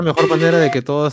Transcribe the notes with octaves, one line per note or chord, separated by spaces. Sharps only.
G4
F4
G4
G4
F5